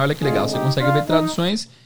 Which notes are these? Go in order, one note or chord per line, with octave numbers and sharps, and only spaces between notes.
D3 G#3 C4 F4 G#4
D#4 G4
D4 F4
D#4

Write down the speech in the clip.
Olha que legal, você consegue ver traduções.